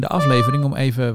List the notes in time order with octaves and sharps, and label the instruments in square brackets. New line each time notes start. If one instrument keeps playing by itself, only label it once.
[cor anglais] D5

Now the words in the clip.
de aflevering om even.